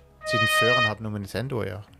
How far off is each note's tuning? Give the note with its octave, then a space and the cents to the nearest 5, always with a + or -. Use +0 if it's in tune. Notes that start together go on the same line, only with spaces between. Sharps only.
D#5 -5